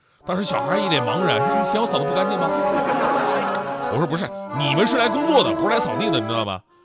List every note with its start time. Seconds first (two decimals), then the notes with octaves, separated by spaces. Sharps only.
0.21 D3
0.45 F#3 C#4
0.68 D3 D4
0.81 C#4
0.92 B3 D4
1.05 D4
1.17 C#3 C#4
1.40 F#3
1.64 C#3
1.88 B3
2.11 D3 C#4
2.23 C#4
2.34 G3 C#4
2.47 D4
2.58 D3 C#4
2.82 B3
3.05 C#3
3.29 G3
3.53 C#3
3.77 B3
4.01 A#2
4.24 G3
4.47 A#2 D4
4.55 E4
4.64 D4
4.71 A#3 E4
4.80 D4
4.88 E4
4.95 D3 D4
5.04 E4
5.12 D4
5.19 F#3 E4
5.28 D4
5.42 D3 E4
5.54 E4
5.66 B3 D4
5.90 C#3 E4
6.13 G3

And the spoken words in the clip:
当时小孩一脸茫然，说：“你嫌我扫的不干净吗？”我说：“不是，你们是来工作的，不是来扫地的，你知道吗？